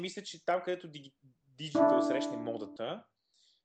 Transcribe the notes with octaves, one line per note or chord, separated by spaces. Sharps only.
D4 E4